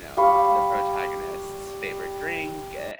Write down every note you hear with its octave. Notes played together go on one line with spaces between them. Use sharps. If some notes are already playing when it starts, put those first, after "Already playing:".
G3 F5 B5 C#6